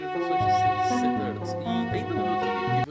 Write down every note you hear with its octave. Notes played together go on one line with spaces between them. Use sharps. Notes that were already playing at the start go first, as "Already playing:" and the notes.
Already playing: F#4
F3
G#2
G#2
B3
G#2
F3
A#3 F#4
G#2
F#4
G#2
A#4
B2